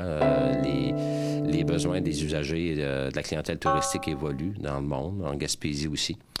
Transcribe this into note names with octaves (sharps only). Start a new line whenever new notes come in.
D3 C4 B4 E5
C#5 G5 C#6 E6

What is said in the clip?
Euh, les, les besoins des usagers de la clientèle touristique évoluent dans le monde, en Gaspésie aussi.